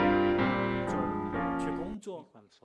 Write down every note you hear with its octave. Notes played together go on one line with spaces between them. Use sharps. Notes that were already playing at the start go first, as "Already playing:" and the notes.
Already playing: G2 G3 C4 F4 A#4
A#2 G3 C4
G2 F3 G#3
F3 A#3 C#4 F4 A#4